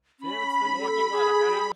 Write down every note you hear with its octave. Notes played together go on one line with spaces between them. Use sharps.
C#4 B5
A4
G#4